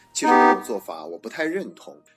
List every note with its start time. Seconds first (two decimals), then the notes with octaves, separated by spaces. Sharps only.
0.24 D#4
0.27 B3
0.31 G4